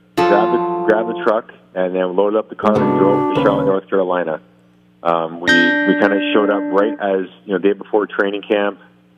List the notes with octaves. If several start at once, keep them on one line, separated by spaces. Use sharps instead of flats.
F3 F#3 F4 A4
G#3
C#2 A2 C#3 G#3 B3 D4 F#4
D#2 C#3 C#4 B4 A5
D4 G6 A#6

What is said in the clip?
grabbed the, grabbed the truck, and then loaded up the car and drove to Charlotte, North Carolina. Um, we we kind of showed up right as you know day before training camp.